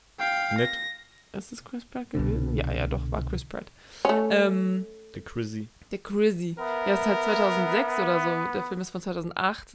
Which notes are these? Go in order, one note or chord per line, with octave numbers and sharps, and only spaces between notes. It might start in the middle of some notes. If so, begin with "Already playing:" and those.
F5 G5
A#6
C2 B2 D3
A3 C#4
B3 A#4 E5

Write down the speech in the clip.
Nett. Ist es Chris Pratt gewesen? Ja, ja, doch, war Chris Pratt. Ähm, Der Chrissy. der Chrissy. Ja, ist halt 2006 oder so. Der Film ist von 2008.